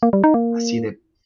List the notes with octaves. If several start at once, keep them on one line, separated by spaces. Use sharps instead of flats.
A#3
G3
D#4
A#3